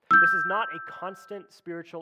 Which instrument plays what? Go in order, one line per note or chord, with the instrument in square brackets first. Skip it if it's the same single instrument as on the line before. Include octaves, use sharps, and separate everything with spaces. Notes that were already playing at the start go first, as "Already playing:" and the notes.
[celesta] E6 G6